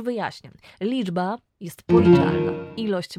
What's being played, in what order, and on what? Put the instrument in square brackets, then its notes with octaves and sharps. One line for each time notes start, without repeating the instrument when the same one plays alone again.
[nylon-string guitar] F3
G2
F3
C#3
D#3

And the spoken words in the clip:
wyjaśniam. Liczba jest policzalna. Ilość